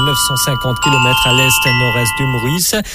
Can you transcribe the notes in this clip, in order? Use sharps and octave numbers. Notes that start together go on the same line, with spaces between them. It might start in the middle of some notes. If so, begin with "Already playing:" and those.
Already playing: B5 D6 F6 F#7
A5 C6 F6 F7
E7
F7
G7
F#7
F7
E7
B6